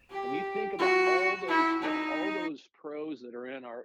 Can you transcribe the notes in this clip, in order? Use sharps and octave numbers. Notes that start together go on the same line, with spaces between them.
G4
F#4
E4
D#4